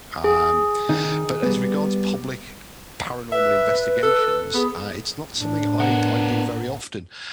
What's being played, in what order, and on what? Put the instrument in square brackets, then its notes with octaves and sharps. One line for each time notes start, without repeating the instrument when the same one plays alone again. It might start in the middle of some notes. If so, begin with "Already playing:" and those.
[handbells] G#4
[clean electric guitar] D#3 D#4
G3 B3
[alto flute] B4 [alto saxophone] E5
[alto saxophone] A4
[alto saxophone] B3 [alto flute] G#4
[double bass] A2 [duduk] D4
[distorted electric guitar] B3 A#4 [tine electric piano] F#5